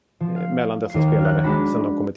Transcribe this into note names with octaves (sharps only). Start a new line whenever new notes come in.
F3
F5
D#2 C7
F5
F6 F#6
G#3 D4 F#4 B5 A#6 C#7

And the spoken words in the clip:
eh, mellan dessa spelare sen de kommit